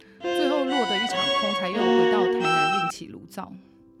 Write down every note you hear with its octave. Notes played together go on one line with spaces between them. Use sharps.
F4 C5
F#5 B5
C#5 C#6
A#3 F#4
G5 E6